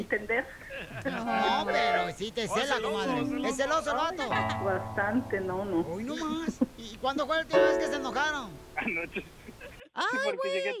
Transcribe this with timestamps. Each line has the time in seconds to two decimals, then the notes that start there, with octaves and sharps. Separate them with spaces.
1.25 C#4 F5 G5
1.66 A4 D5 F5
2.70 A4 B6
3.06 C4 D4
4.31 F#2 A2 E4 A#5
7.53 E4 F#4 A4 C#5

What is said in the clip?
entender. No, pero sí te Oh, cela, comadre. Es celoso el vato. Bastante, no, no. Hoy no más. ¿Y cuándo fue la última vez que se enojaron? Anoche. ¡Ay, porque llegué güey!